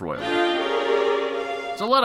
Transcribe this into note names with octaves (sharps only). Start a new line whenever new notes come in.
D4 F4 A4 D#5 F5 G5
C#4 G4 G#4 A#4 C#5 D5
F5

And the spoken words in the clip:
royally. There's a lot